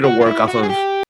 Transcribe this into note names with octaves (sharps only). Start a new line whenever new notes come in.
F#4
F4
E4
F#4
G#4
G4